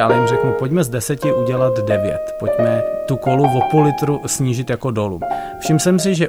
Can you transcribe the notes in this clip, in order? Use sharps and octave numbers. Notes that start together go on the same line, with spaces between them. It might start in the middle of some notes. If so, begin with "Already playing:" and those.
Already playing: D#5 F5
A#4
G#4
C5
C5
D#5
D5
D#5
F5
G5
G5
G#5
F5
G5
F5
D#5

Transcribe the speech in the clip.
ale jim řeknu, pojďme z deseti udělat devět. Pojďme tu kolu o půl litru snížit jako dolů. Všiml jsem si, že